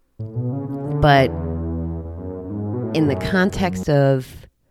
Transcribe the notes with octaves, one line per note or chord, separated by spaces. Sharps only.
A2
B2
C#3
C#3
D3
E2
E2
F#2
F#2
G#2
B2
A2
F#2
F#2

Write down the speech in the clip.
But in the context of